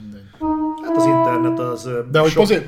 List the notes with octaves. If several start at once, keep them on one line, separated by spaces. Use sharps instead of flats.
D#4
E4